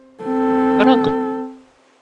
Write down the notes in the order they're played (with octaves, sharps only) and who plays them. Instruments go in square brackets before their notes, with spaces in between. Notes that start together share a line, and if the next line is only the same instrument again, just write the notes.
[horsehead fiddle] C4 A4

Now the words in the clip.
かなんか